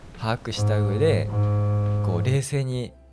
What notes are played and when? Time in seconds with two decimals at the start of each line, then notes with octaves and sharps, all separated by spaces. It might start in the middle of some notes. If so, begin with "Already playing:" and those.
0.55 G#2
1.28 G#2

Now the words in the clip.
把握した上でこう冷静に